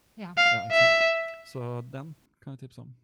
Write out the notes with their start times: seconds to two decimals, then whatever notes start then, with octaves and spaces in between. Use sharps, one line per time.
0.38 F5
0.72 E5